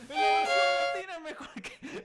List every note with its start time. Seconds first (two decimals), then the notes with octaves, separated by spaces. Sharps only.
0.14 G#4 G5
0.46 C#5 F5